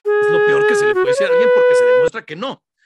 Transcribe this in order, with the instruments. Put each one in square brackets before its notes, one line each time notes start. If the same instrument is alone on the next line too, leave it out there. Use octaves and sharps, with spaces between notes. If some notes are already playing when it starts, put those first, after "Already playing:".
[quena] G#4
F#4
B4
C#5
B4